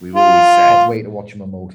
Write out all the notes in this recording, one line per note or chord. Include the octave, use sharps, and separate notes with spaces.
F4